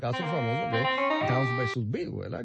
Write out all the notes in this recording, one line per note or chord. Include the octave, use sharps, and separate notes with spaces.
C4
A#3
C4
C4
C#4
D#4
G4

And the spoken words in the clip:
caso famoso que es Downs versus Bill, ¿verdad?